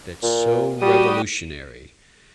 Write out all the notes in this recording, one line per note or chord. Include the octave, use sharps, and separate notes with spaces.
A#2
G3 F#4 G4 D#6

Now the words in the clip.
that's so revolutionary